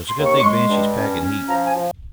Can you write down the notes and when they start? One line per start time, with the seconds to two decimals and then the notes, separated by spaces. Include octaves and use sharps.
0.08 C6
0.17 D#2
0.25 C#6
0.38 C#6
0.43 G#3 C6
0.69 G2
0.95 C#4
1.22 C#4
1.48 F3 A#5
1.66 G#5
1.75 F3